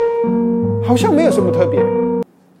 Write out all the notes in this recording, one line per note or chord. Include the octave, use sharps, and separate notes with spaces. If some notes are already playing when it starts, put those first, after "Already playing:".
Already playing: A#4
F#3 A#3
G#2
F#3 B3
C#5
G#2 B4
F#3 B3 A#4